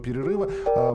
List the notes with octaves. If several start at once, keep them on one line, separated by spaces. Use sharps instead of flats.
G4
A#4 D5 G5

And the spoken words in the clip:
перерыва. А,